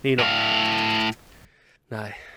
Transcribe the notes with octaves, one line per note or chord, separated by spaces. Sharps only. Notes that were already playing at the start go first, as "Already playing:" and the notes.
A2 F5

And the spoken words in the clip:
Niin no. Näin.